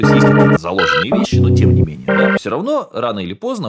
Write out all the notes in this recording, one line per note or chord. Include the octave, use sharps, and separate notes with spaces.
C#3 G#3 D4 A#4
B4 E6 F6 G6
G3 A3
F#2 B2
G3 A#4 C5